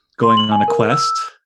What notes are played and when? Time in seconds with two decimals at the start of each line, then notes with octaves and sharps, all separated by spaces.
0.23 C6
0.37 F#7
0.51 G#5
0.68 A#4
0.92 E6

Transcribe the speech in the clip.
going on a quest